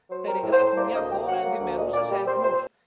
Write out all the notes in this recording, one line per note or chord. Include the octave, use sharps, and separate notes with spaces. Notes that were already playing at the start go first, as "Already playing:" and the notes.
F#3 C5
C4 A#4
A2
C5
A2
C5
A#3 D5
D2 D#5
C3 G5
F#3 F#5
A#3
D2
A#2 D#5
A#2 D5
G3
C4 C5
A#2 C5